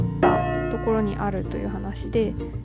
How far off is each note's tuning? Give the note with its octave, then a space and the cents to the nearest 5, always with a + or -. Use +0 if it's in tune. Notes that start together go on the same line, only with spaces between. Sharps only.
F4 +35 E5 -45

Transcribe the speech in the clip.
たところにあるという話で